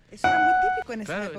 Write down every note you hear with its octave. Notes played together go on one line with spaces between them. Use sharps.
F#5